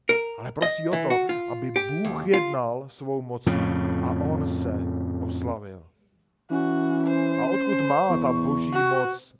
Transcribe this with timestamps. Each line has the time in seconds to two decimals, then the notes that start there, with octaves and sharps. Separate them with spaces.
0.09 A#4
0.62 D#5
0.93 E3
1.10 F#4
1.29 F4
1.76 G4
2.05 D#2
2.33 F4
3.46 F2 A2 C#3
6.50 E3 C#4 F#4
7.07 C5
8.09 E2 C#6
8.72 F#4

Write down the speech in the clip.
Ale prosí o to, aby Bůh jednal svou mocí a on se oslavil. A odkud má ta boží moc